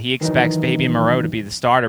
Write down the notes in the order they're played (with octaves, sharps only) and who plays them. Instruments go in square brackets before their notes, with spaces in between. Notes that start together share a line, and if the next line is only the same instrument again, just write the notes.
[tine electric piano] D#3 E3 F#3 D#4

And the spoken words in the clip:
he expects Fabian Moreau to be the starter